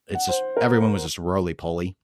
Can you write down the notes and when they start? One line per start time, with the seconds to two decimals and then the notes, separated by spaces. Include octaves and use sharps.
0.15 F#5
0.29 C5
0.57 A#4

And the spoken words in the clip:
It's just everyone was just roly poly.